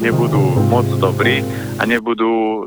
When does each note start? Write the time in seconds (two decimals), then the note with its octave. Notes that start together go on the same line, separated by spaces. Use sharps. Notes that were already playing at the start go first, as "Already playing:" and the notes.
Already playing: A#2 F3 G#3
0.12 C3 D#3
0.33 A#2 C#3
0.56 G#2 C3 G#3 C4 F4
1.23 A#2 G#3 C4 F4 A#4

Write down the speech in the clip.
nebudú moc dobrí a nebudú